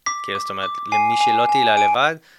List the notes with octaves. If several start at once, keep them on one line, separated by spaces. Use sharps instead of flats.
D6 B6
D6
D6
G#5 C7
G#5
G#5
G#5 D7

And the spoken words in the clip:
כאילו, זאת אומרת, למי שלא תהילה לבד,